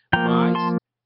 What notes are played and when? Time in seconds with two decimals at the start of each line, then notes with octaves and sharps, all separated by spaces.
0.13 F3 A#3 G5 A#5
0.55 A5 C6